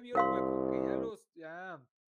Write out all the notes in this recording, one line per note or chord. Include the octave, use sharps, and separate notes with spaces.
C2 A#4 F5 C6